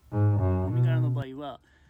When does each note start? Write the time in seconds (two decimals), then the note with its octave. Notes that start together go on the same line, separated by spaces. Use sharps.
0.12 G#2
0.41 F#2
0.71 B2